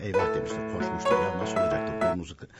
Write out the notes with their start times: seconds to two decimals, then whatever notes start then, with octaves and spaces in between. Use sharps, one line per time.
0.14 B4
0.19 A2 A4
0.50 A2
0.80 F#3
1.05 C#5
1.10 F#3 B4
1.41 A2
1.56 E5
1.71 A2
2.01 F#3 E5